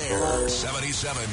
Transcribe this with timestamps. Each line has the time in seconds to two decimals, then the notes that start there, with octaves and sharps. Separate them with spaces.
0.09 G2
0.19 D#3
0.29 B2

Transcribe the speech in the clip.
air. 77